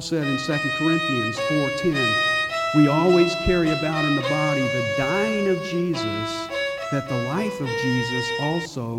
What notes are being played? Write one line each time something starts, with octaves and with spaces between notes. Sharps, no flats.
D#5
D#5
C#5
D#5
E5
E5
E5
D#5
C#5
E4
C#5
E5
C#5
B4
A#4